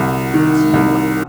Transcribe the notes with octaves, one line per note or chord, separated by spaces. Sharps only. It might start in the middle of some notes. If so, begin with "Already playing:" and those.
Already playing: C2
D#3
C2